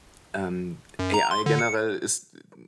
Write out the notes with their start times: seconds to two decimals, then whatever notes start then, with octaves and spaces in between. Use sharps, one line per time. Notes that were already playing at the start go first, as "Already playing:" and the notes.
0.99 F#2
1.14 A#5
1.31 C6
1.46 D3
1.59 C#7